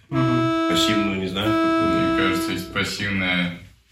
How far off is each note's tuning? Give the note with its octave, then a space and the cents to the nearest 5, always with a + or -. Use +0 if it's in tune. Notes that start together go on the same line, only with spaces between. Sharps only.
E4 -10
E4 -10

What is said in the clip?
Мгм. Пассивную, не знаю, какую. Мне кажется, есть пассивная...